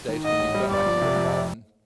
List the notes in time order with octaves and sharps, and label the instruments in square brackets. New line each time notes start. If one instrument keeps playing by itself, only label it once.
[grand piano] D#3
[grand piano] G#2 [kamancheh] D#5
[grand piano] A1
G3
[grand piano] G1 [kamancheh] D5
[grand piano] F3
C3
F2